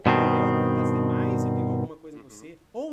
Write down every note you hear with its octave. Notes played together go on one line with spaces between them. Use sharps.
G2 B2 D#3 C4